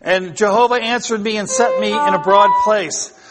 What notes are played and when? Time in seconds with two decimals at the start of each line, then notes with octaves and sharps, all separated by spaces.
1.49 C5
1.91 D4
2.28 B5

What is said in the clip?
And Jehovah answered me and set me in a broad place.